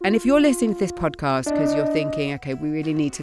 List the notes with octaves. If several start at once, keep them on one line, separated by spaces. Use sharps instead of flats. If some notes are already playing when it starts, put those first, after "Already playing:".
F4
D4 D#5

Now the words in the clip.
And if you're listening to this podcast because you're thinking, okay, we really need to